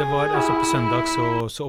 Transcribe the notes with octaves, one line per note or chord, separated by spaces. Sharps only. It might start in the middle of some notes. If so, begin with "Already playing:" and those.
Already playing: G#4
E4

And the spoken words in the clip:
det var, altså På søndag så, så